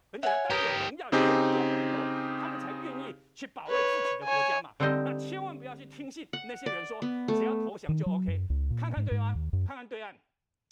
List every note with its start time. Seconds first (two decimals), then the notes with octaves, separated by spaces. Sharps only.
0.23 C#5 E5 F#5 G#5
0.50 G4 A#4 B4 A#5 D#6
1.12 C#3 C4 D#4 G4 G#4
3.68 B4 C#5
4.24 C#5 G#5
4.80 D3 G3 C4 D#4 C5 D#5
6.33 F#5
6.66 D5
7.02 B3
7.28 A3
7.89 D#3
8.06 F#3
8.28 F#2
8.50 C#2
8.70 A#2
8.97 G#2
9.11 G#2
9.35 D#2
9.53 F#2